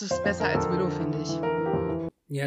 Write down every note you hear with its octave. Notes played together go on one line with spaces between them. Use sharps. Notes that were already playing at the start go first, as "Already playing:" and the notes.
F2 C5
F2 C5
D3 A#4
F2 A4
D3
D3
E3
E3
E3
E3 A#4
E3
G4
F2
E3